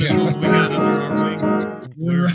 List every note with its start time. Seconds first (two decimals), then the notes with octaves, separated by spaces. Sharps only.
0.09 G#2 D#3 F#3
0.42 G#2 F#3 A#3 D#4 G#4
0.75 G#2 F#3 A#3 D#4 G#4
1.09 G#2 F#3 A#3 D#4 G#4
1.42 G#2 F#3 A#3 D#4 G#4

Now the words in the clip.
missiles we got under our wing, we're Right.